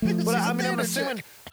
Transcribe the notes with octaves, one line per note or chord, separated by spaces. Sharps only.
F3 A3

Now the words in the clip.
But I mean, I'm assuming